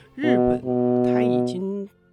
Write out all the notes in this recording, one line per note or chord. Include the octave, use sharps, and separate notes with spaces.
B2
B2